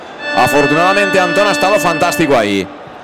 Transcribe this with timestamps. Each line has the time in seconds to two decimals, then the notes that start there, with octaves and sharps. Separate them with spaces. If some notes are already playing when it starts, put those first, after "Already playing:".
0.21 D4 A5